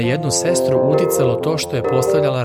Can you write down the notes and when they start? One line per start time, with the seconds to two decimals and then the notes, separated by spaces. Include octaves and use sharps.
0.02 F3
0.24 F2
0.47 C3
0.70 F2
0.93 F3 G4 A#4
1.16 F2
1.39 F2
1.62 F2
1.84 D3 G4 A#4
2.07 G3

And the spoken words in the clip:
jednu sestru uticalo to što je postavljala